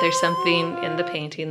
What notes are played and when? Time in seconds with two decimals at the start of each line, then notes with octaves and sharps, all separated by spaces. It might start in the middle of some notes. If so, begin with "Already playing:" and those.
Already playing: C5 C6
0.37 F#4
0.72 F4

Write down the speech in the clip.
there's something in the painting